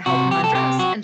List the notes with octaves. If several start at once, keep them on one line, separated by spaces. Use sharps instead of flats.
C3 F#4
C2 G4
A4
C3 G4
F#3 F#4